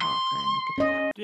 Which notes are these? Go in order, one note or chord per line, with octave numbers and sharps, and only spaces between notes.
C6
C#4 D#5